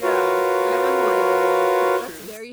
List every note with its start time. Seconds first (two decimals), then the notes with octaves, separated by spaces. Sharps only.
0.02 F4 F#4 A#4 B4 C#5 F5